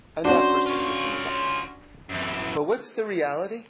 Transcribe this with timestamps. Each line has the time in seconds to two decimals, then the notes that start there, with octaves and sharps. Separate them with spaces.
0.25 C#4 D4 F#4 C5
0.66 F4 C#5
2.09 F#2 E3